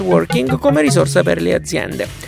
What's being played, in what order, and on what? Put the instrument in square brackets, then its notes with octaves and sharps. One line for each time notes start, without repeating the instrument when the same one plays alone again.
[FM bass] F3
E3
D#3
D3
C#3